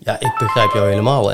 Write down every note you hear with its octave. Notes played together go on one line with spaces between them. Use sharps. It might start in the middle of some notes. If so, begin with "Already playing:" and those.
A5
E6
C6
C6
D5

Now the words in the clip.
Ja, ik begrijp jou helemaal.